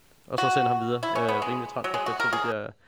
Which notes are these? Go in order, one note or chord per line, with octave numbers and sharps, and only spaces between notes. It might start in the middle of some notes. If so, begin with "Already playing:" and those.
F#4
E4
C#4
B3
G#3
F#3
G#3
F#4
A#4
G#4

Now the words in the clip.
og så sende ham videre øh, rimelig transferfrit, så vidt jeg,